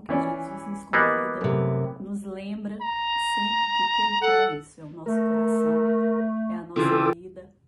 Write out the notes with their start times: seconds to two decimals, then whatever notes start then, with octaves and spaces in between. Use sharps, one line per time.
0.09 E3 C#4 D5
0.93 E3 A#3 B3 G4 D#5 F#6
1.41 F#2 C3 A3
2.82 A#5
4.22 A4 F#5
5.06 A3 A#4
6.76 C#3 E3 C4 F4 A4 D6 E6